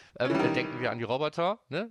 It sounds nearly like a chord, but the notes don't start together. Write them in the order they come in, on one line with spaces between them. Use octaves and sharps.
C#4 E3 G3 D#3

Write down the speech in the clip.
ähm, äh, denken wir an die Roboter, ne?